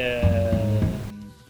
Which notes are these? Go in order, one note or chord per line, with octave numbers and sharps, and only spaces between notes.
F#2
G#2
F#2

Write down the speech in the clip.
eh,